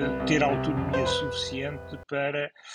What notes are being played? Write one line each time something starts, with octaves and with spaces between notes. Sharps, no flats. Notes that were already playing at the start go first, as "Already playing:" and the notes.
Already playing: C2 B4
C2
C3
F2
C5
B4